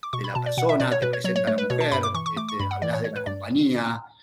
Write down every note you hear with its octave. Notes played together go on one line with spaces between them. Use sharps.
D6
B2 C#6
B5
B2 A5
D5
B2 F#5
E5
B2 D5
C#5
B2 B4
C#5
F#3 C#5
C#5
A3 C#5
B4
B2 C#5
A5
G2 B5
D6
E3 C#6
C#6
A3 D6
C#6
G2 B5
F#5
E3 D5
C#5
A3 C#5
B4
G2 D5